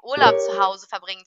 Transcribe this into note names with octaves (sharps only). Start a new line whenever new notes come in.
G4 A#4 C#5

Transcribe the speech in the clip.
Urlaub zu Hause verbringen